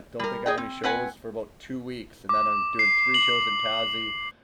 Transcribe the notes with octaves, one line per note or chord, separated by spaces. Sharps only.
G3 A#4
G#4 D#5 G5
C4
C4 B4 F#5 G#5
D6
C7
F#7